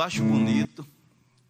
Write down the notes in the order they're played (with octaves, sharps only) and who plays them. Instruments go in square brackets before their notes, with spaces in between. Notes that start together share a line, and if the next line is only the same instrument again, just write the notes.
[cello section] A2 [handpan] C#3